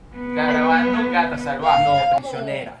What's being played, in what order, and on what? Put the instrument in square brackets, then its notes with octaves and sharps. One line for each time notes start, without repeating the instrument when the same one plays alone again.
[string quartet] B3
F5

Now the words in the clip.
grabando Gata Salvaje. No, Era prisionera.